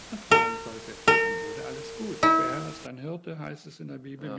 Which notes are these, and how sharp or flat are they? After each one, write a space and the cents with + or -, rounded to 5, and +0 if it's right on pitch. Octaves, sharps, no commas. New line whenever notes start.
A#4 -40
A#4 -35
E4 -35